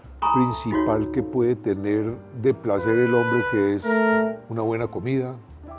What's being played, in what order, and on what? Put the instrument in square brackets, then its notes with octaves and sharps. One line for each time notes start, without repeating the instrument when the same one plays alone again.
[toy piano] G#5 A#5 B5 C#6 D#6
D#4 F4 F#4 C#5
[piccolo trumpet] B4
[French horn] A3 [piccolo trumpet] A#4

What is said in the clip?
principal que puede tener de placer el hombre, que es una buena comida,